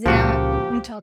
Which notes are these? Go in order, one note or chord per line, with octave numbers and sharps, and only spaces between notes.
C#2 A#2 C#3 F3 F#4 G4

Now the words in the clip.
sehr guter